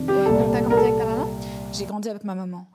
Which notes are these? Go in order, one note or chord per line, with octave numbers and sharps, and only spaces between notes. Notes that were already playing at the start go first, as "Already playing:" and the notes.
Already playing: F2 C3 D#3 D4
G4
C2 A#2 G3 A4
A#4
A4